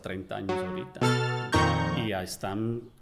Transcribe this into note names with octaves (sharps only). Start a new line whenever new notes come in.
F#3
B2 A4 F6 A6
F2 A#2 D#3 A#5 C#6 G6